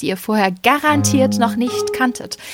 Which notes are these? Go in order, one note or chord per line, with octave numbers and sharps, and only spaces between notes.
G#2
G#4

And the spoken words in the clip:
die ihr vorher garantiert noch nicht kanntet.